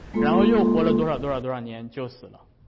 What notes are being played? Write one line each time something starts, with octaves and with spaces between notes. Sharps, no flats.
G#3 A#3 F4 A4 C6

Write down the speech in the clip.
然后又活了多少多少多少年就死了，